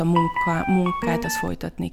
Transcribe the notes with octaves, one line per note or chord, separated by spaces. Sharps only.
B5
B5
G5
C#6
A#3
A5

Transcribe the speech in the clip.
a munka, munkát az folytatni